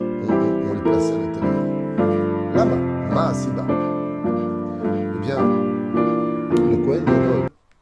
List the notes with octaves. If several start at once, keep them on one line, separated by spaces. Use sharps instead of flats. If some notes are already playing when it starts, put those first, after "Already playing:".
Already playing: A#2 G3 D4 F4 C5
E3 G3 C4 E4 G4
A2 E3 A3 E4 A#4
D3 G3 C4 E4
G2 F3 A3 D4 F4
F2 C3 F3 C4
C3 G3 D4
F3 A3 D4 A4 C5
G2 F3 A#3 D4
G2 F3 A3
A#2 G3 D4 G4
E3 A#3 D4 F4
E2 D3 F3 A#3 F4
C2 C3 F3 C4 G4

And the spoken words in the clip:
on, les plaçait à l'intérieur. Lama, ma siba. Eh bien, le Kohen Gadol,